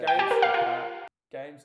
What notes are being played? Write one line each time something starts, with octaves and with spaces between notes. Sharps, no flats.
G5
G4
A#4
F5
F4